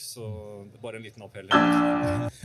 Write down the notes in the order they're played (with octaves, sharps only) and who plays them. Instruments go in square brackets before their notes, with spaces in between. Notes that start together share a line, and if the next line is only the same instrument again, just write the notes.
[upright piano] A#1 D4 D5 E6 G#6 G7